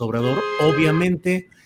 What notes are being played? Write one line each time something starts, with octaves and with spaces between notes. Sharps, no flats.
G#4 C5